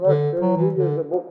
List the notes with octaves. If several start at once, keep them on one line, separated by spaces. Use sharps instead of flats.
D3
F#3
E3
D3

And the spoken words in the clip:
нашата религия за Бог